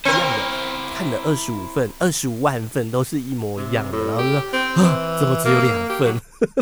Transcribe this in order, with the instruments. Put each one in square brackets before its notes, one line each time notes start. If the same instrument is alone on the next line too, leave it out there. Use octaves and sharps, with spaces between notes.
[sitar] C4 A#4 [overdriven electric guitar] E4 C5
[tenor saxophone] C3
A2
G4
C4
E3
A#3
G4
F#3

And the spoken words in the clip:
一样的，看了二十五份，二十五万份都是一模一样的，然后就说啊，怎么只有两份？